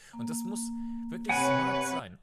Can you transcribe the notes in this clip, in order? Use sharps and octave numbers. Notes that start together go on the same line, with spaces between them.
A#3
C3 B4 C#5 F#5 G#5